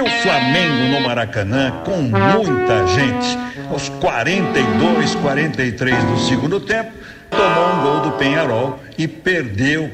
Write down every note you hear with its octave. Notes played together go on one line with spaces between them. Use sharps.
A#3
E2
G3
F#4
B3
C#3
F3 A3 A#3 F#4 G4
D#2 A#2 E3 G3 C4 F#5
A2 G3